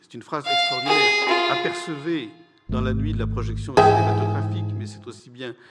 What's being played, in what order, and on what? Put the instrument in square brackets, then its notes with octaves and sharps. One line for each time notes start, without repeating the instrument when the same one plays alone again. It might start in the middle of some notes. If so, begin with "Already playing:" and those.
[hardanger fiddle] F5
G#4
F4
[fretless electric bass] G#1 A3
[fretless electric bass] G#2 E3 [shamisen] G#4 E5 G5